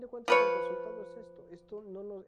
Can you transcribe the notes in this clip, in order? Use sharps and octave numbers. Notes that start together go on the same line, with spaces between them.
F3 B4 C#5